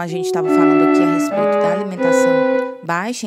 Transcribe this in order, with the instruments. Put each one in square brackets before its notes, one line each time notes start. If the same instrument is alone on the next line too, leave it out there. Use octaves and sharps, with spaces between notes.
[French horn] F#4
[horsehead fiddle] D4 E5
[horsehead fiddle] G#3 [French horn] D5
[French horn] C4 [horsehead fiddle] B4